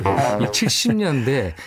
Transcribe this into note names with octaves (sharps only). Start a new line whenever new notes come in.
G2
F2
C#3
B2
G#2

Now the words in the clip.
예. 이 70년대